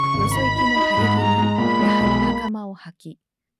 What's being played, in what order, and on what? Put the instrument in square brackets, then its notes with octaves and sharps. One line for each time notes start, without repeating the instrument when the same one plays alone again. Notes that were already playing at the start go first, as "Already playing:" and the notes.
Already playing: [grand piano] C#3 [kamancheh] C#6
[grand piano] G#1
[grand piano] D#4 [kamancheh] B5
[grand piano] D#4
D#4
G#2
[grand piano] G#3 [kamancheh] A#5
[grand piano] G#3
[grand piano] A#2 [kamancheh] B5
[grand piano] G#3
B1
A#3